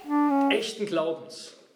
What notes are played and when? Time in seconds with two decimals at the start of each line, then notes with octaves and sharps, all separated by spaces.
0.07 D4
0.30 C#4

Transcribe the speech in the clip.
echten Glaubens,